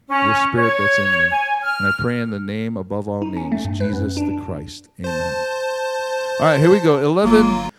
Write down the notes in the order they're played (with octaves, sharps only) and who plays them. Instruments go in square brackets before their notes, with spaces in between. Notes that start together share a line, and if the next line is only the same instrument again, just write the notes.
[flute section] C#4
C#5
G#5
F6
[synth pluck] D#4
C#4
A3
G2
B4
F#2
D4
[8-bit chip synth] C5 A5
[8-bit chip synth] G1 F#3 F4 [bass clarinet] A#3